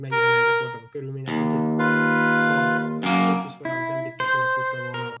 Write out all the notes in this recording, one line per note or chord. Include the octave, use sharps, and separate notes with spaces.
A#4
D#2
F4 B4 F5
F#2 A#3
E4
C5
A#4